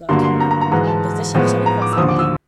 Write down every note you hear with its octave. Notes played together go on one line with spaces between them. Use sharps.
G2 D3 F#3 A#3 C6
C6
A#5
A#5
A#5
G#2 E3 G#3 A#5
A5
A2 F3 G#3 B3
A#5
D6
E6
D#2 D3 F3 D#6
D6
E6